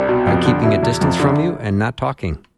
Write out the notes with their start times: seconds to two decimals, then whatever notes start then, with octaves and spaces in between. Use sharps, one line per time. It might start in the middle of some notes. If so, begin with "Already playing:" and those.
Already playing: C2 D4
0.08 B2
0.27 F2
0.45 D3
0.63 B2 E4
0.83 E2
1.01 F2
1.20 D3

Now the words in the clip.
uh, keeping a distance from you, and not talking